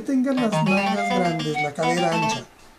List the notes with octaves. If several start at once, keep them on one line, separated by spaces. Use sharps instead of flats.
D3
D#3 A#5
F#3 G#5
G3
A3 G5
F5
B3
A#3
A#3
F#5
B3 F#5
A#3 G5
A3 A5
A3
A#3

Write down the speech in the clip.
tengan las nalgas grandes, la cadera ancha?